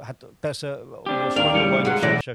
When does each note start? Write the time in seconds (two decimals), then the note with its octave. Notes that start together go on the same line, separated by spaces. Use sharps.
1.06 C4 D4 G4
1.36 D#2 D4 A#4 D5 F5 F7
1.54 A2 C#3 G3 C#7
1.85 F#3 G#3 F#5
2.02 B2 E3 F#3 A3 D5 A#6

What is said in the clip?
hát persze ugye a spanyol bajnokság se